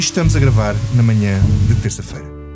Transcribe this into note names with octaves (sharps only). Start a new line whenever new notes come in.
G#1
F#1 G#2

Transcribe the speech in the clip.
estamos a gravar na manhã de terça-feira.